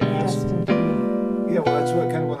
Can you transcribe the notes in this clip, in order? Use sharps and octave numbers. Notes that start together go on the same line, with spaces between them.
B2 D3 G3 G#3
G3 G#3 A#3 F4 B4 D5
B2 F4 B4 F#5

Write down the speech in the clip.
ask? Destined to be. Yeah, well, that's what kind of when